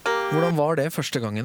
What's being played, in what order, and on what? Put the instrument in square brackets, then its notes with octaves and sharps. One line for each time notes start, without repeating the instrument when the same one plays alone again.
[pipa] A#3 [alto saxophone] G4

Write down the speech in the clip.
Hvordan var det første gangen?